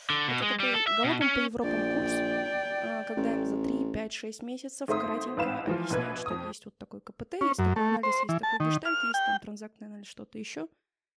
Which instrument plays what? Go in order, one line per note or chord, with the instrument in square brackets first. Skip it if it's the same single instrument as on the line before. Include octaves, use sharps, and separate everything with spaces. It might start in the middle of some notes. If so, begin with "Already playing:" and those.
[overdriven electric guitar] D3
B2
G#3
G3
A4
E5
B2
C#4
[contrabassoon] A#1 [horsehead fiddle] D5 G5
[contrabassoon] A1
[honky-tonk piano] G#1 A3 C4 E5 C6 D#6
A1 G#2 B4 F5 B5 E7
E3 F3 F4
A#1 B2 B4 G#6
F2 D#6
[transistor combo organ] C#4
F#2
A3
C5
E3
A5
D#3
F6
G5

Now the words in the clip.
это такой галопом по Европам курс, когда им за 3, 5, 6 месяцев кратенько объясняют, что есть вот такой КПТ, есть такой анализ, есть такой гештальт, есть там транзактный анализ, что-то еще.